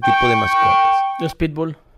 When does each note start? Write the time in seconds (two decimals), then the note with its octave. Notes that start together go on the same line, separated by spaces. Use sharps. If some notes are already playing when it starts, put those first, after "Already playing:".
0.04 G5 C#6